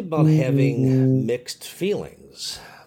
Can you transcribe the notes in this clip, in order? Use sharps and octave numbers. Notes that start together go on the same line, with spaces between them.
D#3
C#3
C3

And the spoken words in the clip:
about having mixed feelings.